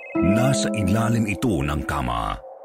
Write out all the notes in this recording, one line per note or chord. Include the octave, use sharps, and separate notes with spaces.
G#3 E4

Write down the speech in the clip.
Nasa ilalim ito ng kama.